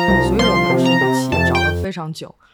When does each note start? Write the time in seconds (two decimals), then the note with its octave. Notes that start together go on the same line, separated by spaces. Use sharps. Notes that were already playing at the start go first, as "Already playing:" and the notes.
Already playing: F3 A#5
0.08 C2
0.39 F3 C6
0.70 C3
0.85 A#5
1.01 C3
1.32 F2 A5
1.55 G5